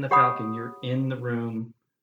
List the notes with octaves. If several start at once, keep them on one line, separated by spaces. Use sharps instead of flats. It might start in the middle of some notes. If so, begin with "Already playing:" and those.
G4 C#5 F#5 B5 D#6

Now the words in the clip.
the falcon you're in the room